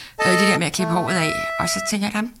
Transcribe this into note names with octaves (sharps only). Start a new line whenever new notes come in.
A4 D#5 A5
A3
E5